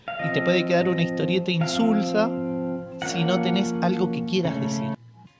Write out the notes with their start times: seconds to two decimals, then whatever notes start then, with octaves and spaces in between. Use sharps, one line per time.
0.08 F5
0.19 F3 C4 D#5
1.61 F3 C4 F5
3.02 F3 A#3 C#4 F#5
4.45 C#3 A3 C#4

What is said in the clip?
y te puede quedar una historieta insulsa si no tenés algo que quieras decir